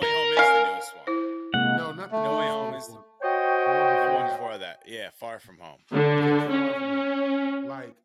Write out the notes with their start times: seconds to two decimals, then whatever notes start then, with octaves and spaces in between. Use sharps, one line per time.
0.03 A#4
0.37 C#4 F5
1.07 E4 C5
1.54 C3 G#3 A#3 F#5
2.11 A3
3.22 F#4 C5 C#5 D#5 G5
5.93 D3
6.49 C#4